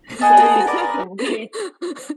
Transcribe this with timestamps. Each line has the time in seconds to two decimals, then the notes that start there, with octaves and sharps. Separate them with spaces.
0.21 B3 G#4 D#5 A5
0.67 A#4 B4 D5